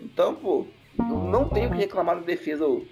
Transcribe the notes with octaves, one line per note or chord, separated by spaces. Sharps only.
A#3
F#2
G#1
B1
F3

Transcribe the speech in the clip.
Então, pô, não tenho que reclamar da defesa